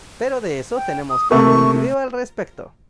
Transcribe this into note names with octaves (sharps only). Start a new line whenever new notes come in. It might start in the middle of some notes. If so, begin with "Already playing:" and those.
G5
D#6
C3 A3 A#3 C#6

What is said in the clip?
Pero de eso tenemos todo un video al respecto.